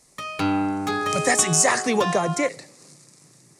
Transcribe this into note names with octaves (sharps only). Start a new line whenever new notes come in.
D#5
G2
G#4
D#5
F#4
F4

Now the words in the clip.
But that's exactly what God did.